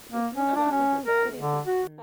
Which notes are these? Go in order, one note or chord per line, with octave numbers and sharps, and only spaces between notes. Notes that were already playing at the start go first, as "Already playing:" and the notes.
A#3
C#4
D4
C#4
A#4
D3
F#4